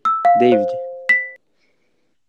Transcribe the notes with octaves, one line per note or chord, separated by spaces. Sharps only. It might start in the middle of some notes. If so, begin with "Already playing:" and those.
E6
F5
C5
B6